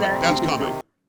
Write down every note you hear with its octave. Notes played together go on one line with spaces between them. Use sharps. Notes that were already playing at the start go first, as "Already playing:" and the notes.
Already playing: F2 C4
C3
D2
D#3
C3